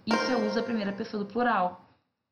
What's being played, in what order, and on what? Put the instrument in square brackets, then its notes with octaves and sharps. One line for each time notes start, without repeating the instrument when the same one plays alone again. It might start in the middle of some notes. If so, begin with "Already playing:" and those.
[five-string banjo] A#4 C5